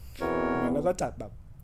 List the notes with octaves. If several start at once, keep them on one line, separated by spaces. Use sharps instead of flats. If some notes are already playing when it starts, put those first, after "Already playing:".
E2 B2 C4 A#4 C#5